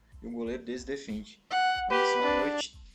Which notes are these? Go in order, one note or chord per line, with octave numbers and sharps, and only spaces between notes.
F#5
G4 B4
D4